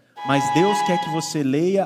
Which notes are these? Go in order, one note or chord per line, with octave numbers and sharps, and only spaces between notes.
G#5 B5